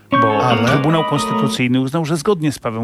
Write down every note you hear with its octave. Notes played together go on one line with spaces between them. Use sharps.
C#4 C#6 G6
A4 C#5
A#3 B3 F5 F#5
G#3 D6
D#5 B5
F#3 A3 A#4 D#6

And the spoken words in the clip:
bo Ale... Trybunał Konstytucyjny uznał, że zgodnie z prawem.